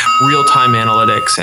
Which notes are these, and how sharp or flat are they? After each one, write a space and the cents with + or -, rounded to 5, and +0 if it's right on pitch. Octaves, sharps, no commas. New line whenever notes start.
D#6 +35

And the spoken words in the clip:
real-time analytics.